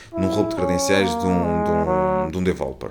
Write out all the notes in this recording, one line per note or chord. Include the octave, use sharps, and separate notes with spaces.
E4
C#4
A#3
G#3
F#3